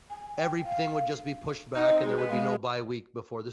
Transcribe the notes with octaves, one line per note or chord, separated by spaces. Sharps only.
G#5
G5
F5
D#4 D#5
C4
G#3
B3
G#3 F5